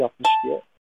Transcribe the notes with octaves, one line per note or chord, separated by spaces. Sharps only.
A5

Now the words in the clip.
yapmış diye.